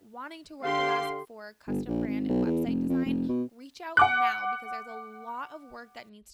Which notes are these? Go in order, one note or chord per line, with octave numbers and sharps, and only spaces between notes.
D3 G4 F5 C6
G1
A#1
G#1
B1
E2
F1
F2
F1
B2
F#5 D6 F#6